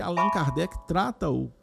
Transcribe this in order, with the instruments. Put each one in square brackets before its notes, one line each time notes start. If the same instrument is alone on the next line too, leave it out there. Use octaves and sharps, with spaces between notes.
[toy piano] E5 G#5 A5 B5 C#6 D6